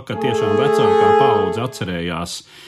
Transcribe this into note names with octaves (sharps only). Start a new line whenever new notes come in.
A3 G#4